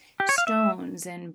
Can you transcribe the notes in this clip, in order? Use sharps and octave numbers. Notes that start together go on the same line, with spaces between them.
G4
C#5
F5
E5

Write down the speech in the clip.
stones and